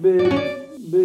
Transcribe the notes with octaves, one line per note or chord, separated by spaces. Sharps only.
D5
F#4
C#4
D5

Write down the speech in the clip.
ב... ב...